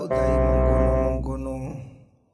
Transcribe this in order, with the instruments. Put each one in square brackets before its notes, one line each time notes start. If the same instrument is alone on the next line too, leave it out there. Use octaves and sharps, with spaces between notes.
[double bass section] B1 [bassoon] C3